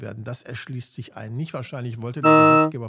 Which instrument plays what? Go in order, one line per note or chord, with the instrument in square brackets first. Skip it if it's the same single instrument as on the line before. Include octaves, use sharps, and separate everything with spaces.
[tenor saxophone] D#3 [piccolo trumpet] E6